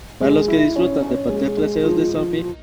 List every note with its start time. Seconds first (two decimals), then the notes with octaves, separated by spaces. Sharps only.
0.21 G#3
0.48 E4
0.76 C#4
1.03 C#4
1.29 G#3
1.57 G#3
1.84 F3
2.11 F3
2.39 F3